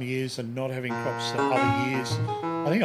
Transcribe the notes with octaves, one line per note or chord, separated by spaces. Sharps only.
A#2
C#3
C#4
A#2
D#3
G#4
E3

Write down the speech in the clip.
years and not having crops the other years, I think